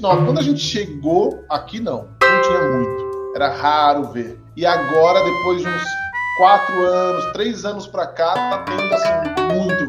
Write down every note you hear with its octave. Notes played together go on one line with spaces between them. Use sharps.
D3 D#3 F4 D5
G4 C5 C6 E6
C#5
C6
D#4
G5
B5
C#5
D#5
B3
F2
G2
D5
E5
G3
D4
F#4
D#5
C#5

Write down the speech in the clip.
Não, quando a gente chegou aqui, não. Não tinha muito. Era raro ver. E agora, depois de uns quatro anos, três anos pra cá, tá tendo assim muito